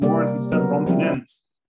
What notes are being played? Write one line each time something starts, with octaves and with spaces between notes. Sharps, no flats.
C3 G3 A#3 D5
F#3 B3 A#4
F3 G3 C4 E4